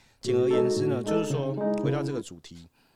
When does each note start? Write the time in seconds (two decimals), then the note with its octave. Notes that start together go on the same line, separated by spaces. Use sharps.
0.25 A2 F#4
0.51 G#3 D#4 A4
0.77 A2
1.04 G#3 D#4 A4
1.30 C#3 D#4
1.57 G#3 D#4 E4
1.83 C#3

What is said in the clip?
简而言之呢，就是说回到这个主题，